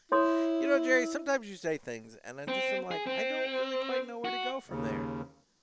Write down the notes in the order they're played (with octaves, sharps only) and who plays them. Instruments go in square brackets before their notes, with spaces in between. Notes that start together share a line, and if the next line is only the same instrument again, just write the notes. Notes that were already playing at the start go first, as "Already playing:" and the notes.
[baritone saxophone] E4 [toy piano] C#5 C6 D#6
[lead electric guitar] C4
G#4
C4
F#4
[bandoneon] D#2 C#3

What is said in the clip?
you know, Jerry. Sometimes you say things, and I just am like, I don't really quite know where to go from there.